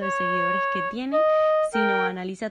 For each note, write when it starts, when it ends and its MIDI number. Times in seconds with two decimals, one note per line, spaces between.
0.01 0.89 73
1.13 1.64 75
1.74 2.07 70
1.74 2.07 79